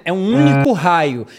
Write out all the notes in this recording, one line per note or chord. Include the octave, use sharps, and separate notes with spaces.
C#3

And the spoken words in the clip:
É um único raio.